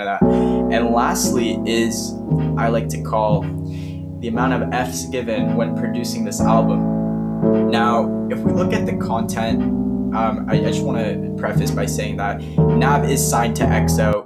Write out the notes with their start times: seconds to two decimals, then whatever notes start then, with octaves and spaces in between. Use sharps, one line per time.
0.21 B1 B2 F#3 A3
1.24 A2 F#3 B3 E4
2.27 D#2 D#3 A3 C4 D#4
3.30 F#2 D#3 F#3
4.33 E2 C3 E3
5.36 A2 E3 B3
6.39 A1 A2 E3
7.42 A2 F#3 A3 E4
8.45 A1 G2 F#3
9.48 C2 B2 G3 B3
10.51 G2 D#3 A3 D#4
11.54 D#2 D#3 A3 C4
12.57 D#2 D#3 F#3 A3 D#4
13.60 E1 E2 B2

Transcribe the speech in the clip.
of that. And lastly is I like to call the amount of F's given when producing this album. Now, if we look at the content, um, I, I just want to preface by saying that Nav is signed to XO,